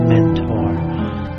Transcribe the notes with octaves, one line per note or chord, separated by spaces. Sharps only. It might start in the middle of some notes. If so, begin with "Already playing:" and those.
Already playing: E3
E4
B2
E2
E2
G#3